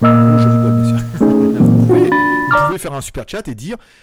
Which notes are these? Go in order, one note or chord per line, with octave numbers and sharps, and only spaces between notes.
A#2 A#3 D#5 E6
A3 C#4 D#4 G#4
A#2 E3 F#3 A#3 C4
D4 F4 F#4
D4 B5 A6
D5 A#5 D6 F6